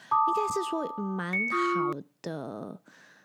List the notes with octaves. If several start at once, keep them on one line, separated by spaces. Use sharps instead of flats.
A5 D6 D#6
C#7
F4 C#6 D#6